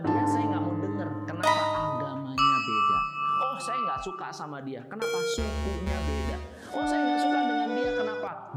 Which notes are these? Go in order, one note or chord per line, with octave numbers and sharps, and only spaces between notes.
G#2 D3 A5
D#5 A#5 B5
D6 E6
A#4
D2
D2
D4 F#5
B4